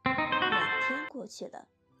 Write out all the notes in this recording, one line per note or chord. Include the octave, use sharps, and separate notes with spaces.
C4
D#4
C5
F#4
A4
C5